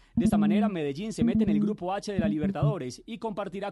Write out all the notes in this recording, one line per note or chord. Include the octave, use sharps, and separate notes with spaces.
A#3
A3
G#3
A#3
A3
G#3
A3
G#3
G3
D3